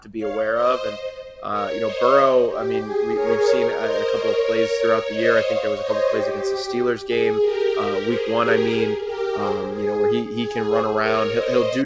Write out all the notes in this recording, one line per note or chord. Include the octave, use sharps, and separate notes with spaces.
C#5 F5
C5 D#5
A#4 C#5
C5 D#5
G4
G#4
A#4 C#5
A#4 C#5
C5 D#5
A#4 C#5
A#4 C#5
C5 D#5
C#5 F5
C5 D#5
G4
G#4
G4 A#4
G#4 C5
G4 A#4
G#4
G4 A#4
G#4 C5
G#4
G#4
G#4 C5
A#4 C#5
C5 D#5